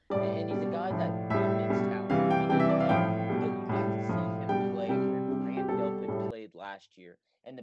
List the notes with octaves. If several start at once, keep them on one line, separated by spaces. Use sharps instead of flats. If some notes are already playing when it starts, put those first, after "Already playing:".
A2 G3 D5
B2 G3
A2 F3
A2 G3 E5
B2 G3
C3 E3 G3 F5
G5
C3 E3 G3 G5
E5
D5
F5
A2 F3 G5
B2 G3
A2 G3
A2 F3
B2 G3 G5
C3 G3 G5
C3 G3
G4
B2 G3 A4
A2 G3